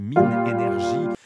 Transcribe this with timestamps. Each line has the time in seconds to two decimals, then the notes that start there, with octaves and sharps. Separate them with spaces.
0.16 A#2 G3 F4